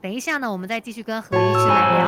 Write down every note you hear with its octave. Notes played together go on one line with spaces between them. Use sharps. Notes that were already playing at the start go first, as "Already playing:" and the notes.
A2 F#4 C#5 A5
E6
F2 G#2 G#5
F3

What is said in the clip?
等一下呢，我们再继续跟何医师来聊。